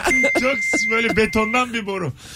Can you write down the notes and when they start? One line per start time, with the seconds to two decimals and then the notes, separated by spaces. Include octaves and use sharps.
0.11 C7